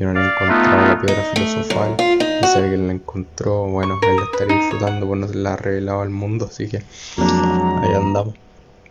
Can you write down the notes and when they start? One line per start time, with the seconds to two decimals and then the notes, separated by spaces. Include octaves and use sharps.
0.15 D5 F5
0.49 A3 B3 D#4 F4
1.08 D#4
1.36 A3
1.70 F#2
1.99 F4
2.20 D#4
2.43 F#4
3.83 C#6
4.02 A#4
4.18 D#6
4.33 B4
4.49 D#4
4.71 C#5
4.87 F#5
7.18 F2 F#3 G#3 A#3 D4 A#5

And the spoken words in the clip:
no han encontrado la piedra filosofal, y si alguien la encontró, bueno, él la estaría disfrutando, pues no se la ha revelado al mundo, así que ahí andamos.